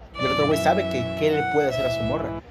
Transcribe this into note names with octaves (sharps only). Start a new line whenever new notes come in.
F#2 E3 D5
E5
F#5
G#2 E3 E5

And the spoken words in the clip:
Y el otro güey sabe que qué le puede hacer a su morra.